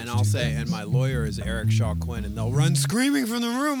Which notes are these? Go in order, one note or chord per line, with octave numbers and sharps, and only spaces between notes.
G#2
D2
F3
C3
D2
D1
B1
A2
E2
C2
A1
C#3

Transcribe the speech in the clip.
and I'll say, things. and my lawyer is Eric Shaw Quinn, and they'll run screaming from the room.